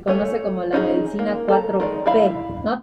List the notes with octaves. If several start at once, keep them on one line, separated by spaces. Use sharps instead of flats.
A3 C#5 G#5
C#4 D#4 E4 G#4
A#3
A4 A5 A#5
D#3 G#3 D5
D4 E4 E5 F5 B5